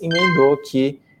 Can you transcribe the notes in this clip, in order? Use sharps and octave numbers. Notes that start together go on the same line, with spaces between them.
C6 G6 C7